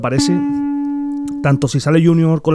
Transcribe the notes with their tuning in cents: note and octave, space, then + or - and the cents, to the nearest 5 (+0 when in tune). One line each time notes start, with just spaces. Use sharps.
D4 -45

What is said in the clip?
parece. Tanto si sale Junior con